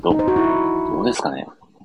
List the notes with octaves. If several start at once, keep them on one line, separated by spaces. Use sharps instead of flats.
D#4
C5
F#4
E4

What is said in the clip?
どう、どうですかね？